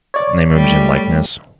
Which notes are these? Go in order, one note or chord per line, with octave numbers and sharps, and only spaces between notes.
C#5 D5
G3 A3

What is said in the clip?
name, image, and likeness